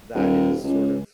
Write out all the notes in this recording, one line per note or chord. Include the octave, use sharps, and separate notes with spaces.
D#1
C#2